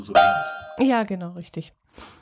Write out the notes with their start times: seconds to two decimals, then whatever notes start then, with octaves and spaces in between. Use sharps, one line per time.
0.15 D#5 F5 G5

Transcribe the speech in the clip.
so wenig. Ja, genau, richtig.